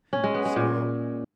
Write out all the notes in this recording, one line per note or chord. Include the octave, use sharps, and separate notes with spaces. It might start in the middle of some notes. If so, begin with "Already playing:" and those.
C#4
G#3
B3
G#3
A#2